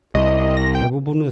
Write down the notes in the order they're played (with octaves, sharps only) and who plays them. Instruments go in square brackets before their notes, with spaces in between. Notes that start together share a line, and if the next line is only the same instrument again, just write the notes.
[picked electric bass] C2 [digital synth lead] D#5
[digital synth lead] A#6
G5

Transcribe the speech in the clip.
대부분의